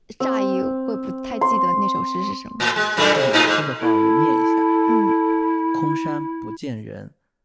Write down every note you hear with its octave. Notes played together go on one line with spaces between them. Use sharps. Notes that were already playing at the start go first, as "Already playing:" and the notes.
C4
C6
A2
G#3
F#2 A#2 A3
C3
A2 D#4 F4
G#2
E4 A4